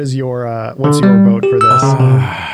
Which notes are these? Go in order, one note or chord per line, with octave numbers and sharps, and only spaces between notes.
D3
G3
G4
E6
C#3
C3